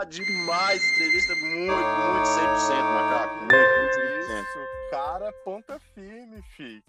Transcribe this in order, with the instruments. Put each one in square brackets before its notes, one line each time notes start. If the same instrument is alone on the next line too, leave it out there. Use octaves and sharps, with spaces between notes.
[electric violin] C7
[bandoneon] A2 D#4 C#5 D6
[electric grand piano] C5 A6